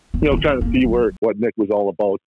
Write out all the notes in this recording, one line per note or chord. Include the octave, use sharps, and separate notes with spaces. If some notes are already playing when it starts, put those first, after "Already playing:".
C4
D#4
C#4
A#3
F#3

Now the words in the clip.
you know, kind of see where what Nick was all about.